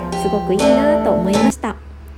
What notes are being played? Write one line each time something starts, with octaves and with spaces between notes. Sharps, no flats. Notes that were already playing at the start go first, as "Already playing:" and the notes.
Already playing: E2 F3
G4
G2 E3 A3 D4 A4
A2 E3 A3 C#4 A4